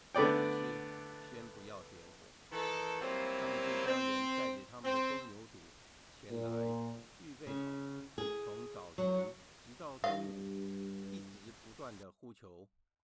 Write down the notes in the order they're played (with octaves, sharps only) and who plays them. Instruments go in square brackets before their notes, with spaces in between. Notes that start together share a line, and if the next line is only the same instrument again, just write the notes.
[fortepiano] D3 A3 B3 D5 G5
[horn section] D#3 E3 A4
F#3 G3 A#3 C4 E4 F4
C4
C4
[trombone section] A#2
[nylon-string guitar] C#3
G#4
F#3
[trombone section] G2 [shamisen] D#5 F5